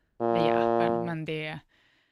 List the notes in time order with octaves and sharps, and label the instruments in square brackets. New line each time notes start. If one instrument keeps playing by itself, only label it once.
[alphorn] A#2